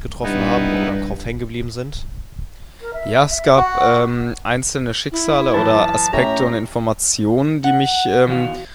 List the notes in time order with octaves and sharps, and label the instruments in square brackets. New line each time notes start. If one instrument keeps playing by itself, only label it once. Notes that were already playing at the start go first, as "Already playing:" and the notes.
[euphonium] G2 [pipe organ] B3 D#4 E4
[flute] A#4
E5
E5
[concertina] F#4 [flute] F#5
[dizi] E4
[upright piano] F#2 E3 [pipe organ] A5
[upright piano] A2 C#4 G4 [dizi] E5 [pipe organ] A#5
[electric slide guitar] F#5
E2 D#3 F#4 F5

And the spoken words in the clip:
getroffen haben oder im Kopf hängen geblieben sind? Ja, es gab ähm, einzelne Schicksale oder Aspekte und Informationen, die mich ähm,